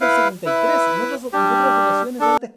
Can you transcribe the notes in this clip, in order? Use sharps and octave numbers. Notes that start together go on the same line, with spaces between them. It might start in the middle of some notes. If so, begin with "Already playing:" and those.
Already playing: E4 B4 F5
E4 B4 E5
G3 D4 G4
D4 A4